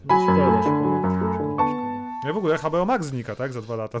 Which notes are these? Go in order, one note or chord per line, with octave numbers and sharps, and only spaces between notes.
F#3 G#5 B5
F#2
A3
D3
F#3
F#2
A3
D3
B3 A5 C#6